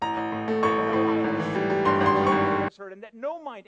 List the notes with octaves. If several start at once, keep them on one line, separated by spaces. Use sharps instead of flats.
A1 A#5
A1
A2
A3
A1 C#6
A1
A2
A2
G#1
E3
G3
G3
G2 C6
G#1
C6
G3
C#6
G#1